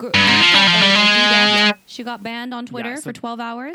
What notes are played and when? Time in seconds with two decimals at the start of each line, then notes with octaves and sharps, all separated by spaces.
0.15 G2
0.28 G#2
0.40 F3
0.54 G3
0.67 F3
0.81 G3
0.95 G#3